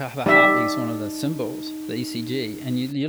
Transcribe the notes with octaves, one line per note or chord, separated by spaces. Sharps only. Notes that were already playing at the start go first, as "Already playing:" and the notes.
G3 D#4 E5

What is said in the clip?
I have a heartbeat as one of the symbols, the ECG, and you, you